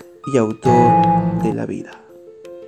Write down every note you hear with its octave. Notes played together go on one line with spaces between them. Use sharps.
D#6
A#1 A2 E3 F3 G#5 B6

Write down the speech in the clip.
y autor de la vida.